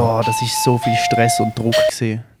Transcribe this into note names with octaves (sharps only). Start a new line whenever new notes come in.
A5
A5
F5
D#5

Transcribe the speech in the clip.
Boah, das ist so viel Stress und Druck gesehen.